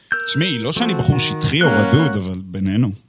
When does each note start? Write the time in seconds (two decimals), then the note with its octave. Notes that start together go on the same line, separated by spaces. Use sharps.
0.12 A#4 E6 G6
0.76 F3 A3 C4 F#4
1.12 D#3
1.61 A#3 C#4 F#4 F#6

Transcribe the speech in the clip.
תשמעי, לא שאני בחור שטחי או רדוד, אבל בינינו,